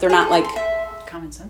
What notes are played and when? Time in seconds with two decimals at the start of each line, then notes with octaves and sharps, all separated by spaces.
0.10 G#4
0.21 A4
0.33 C6
0.44 C6
0.56 E5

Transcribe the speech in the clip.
they're not like Common sense.